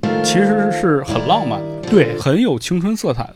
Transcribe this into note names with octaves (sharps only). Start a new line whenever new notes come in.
D#3 F3 A3 A#3 F4 C5
G2 D#3 E4 G4 D5
D3 F3